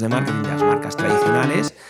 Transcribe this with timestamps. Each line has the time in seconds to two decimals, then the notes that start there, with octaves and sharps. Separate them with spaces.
0.11 C#3
0.27 D3
0.44 D3
0.60 G#4
0.98 E3
1.09 F#3 G#4
1.21 F#3
1.26 E3
1.43 D3